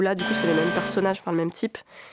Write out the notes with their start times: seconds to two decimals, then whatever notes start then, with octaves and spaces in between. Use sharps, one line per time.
0.20 C#3 G3 A3 B3 G6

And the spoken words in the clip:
là, du coup, c'est les mêmes personnages, enfin le même type,